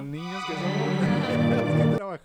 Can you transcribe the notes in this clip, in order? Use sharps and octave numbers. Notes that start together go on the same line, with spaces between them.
F#5 B5 D6 D#6
D3 F#3 G3 B6
G2 A#2 D#3 D5 D6